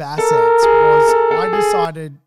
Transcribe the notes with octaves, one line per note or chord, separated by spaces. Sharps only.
A4 A#4
G#4
A4
A4
G#4